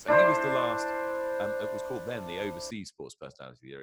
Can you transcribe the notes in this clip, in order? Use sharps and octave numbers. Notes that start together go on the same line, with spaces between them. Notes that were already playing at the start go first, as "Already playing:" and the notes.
D4 E4 C5